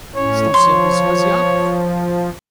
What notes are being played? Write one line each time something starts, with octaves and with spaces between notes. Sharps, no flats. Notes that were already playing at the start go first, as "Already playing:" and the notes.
A2 C#4 C#5
F3 C6